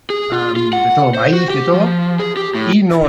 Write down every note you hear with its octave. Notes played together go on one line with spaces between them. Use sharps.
G#4
F4
F4
F#5
C5
F#4
G4
F3
G#4
G4
A2